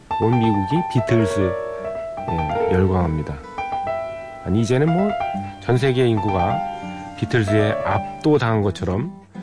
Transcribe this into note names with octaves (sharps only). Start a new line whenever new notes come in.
A5
A5
G5
A5
A5
A5
G5
E5
C#5
A#4
C#5
D5
E5
E5
G5
A5
G5
F5
A#4
A4
G5
G5
E5
F5
E5
F5
G5
A5
G5
G5
F5
E5
D5
C#5
D5
G5